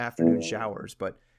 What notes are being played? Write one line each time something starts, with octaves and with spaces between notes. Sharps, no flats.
E2